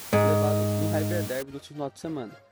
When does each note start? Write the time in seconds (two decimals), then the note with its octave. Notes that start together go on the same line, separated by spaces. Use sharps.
0.13 G#2